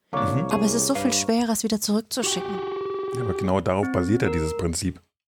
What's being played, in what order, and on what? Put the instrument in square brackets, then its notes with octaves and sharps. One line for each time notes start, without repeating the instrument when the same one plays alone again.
[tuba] C2 [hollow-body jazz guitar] D3 D5 [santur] A#3 C#5
[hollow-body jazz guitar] G#4
[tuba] G2 [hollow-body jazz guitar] B4 F5
[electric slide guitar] F#4 G4 G5
[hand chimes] C4
A#4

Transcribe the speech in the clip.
Mhm. Aber es ist so viel schwerer, es wieder zurückzuschicken. Ja, aber genau darauf basiert ja dieses Prinzip.